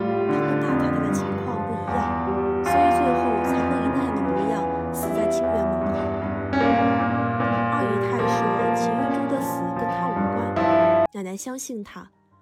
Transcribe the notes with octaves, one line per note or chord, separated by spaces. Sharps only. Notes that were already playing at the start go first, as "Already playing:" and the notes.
Already playing: A2 G3 F4
D3
F2
G2
F3
E2
G3
E2 F4
E3
F2
C#3
E3
E2
G3 E4
E2
G2
G2
C#4
A#2 A#3
A#2
A#2
G3
F3 A#3
F3 A#3
A#2 C#4
F3
F3
G2
F3 E4